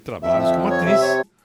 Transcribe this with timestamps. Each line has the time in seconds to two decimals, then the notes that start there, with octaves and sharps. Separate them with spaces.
0.22 F2 E5
0.38 E5
0.69 C#5
0.85 C3 E5
1.01 C#5